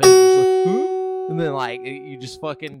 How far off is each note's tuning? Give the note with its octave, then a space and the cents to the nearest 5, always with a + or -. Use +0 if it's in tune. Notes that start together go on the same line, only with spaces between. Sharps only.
F#4 +25